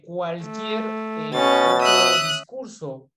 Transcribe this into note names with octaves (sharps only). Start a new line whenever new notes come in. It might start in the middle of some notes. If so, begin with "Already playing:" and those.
A3
B2 C#4 A6
E5 D#6 F#6